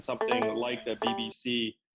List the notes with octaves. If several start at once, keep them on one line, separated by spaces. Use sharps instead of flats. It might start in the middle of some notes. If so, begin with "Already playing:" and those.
A3
B3
A3
A3
G3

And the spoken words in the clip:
something like the BBC